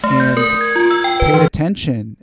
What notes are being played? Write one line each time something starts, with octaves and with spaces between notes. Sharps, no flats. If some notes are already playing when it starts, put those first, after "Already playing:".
A3
G6
A#4
G#6
F4
E6
G5
B4
E3